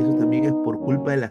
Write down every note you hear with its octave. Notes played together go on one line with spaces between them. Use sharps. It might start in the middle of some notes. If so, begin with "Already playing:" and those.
Already playing: B3 D#4
A#2 F#3
D#2 D#3 F#3 A#3 C#4